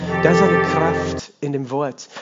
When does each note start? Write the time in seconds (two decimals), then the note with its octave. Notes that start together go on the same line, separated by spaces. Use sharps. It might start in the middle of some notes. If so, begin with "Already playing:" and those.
Already playing: F2 C3 D#3
0.09 G4 A4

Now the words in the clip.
Da ist eine Kraft in dem Wort.